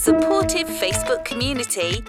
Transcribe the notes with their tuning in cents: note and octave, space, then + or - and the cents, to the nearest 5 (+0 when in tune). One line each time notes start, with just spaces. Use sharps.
E4 -40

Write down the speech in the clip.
supportive Facebook community,